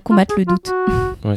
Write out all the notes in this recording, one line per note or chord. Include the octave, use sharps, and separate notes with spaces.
F4
G#4
F4
F#4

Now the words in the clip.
combattre le doute. ouais,